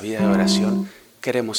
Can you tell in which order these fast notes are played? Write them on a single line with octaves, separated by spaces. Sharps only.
G3 E4 F4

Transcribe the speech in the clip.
vida de oración, queremos